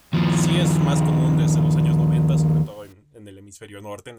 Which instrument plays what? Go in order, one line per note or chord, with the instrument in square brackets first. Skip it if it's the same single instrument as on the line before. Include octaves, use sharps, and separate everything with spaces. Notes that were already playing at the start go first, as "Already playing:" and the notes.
[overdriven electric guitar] D#2 F3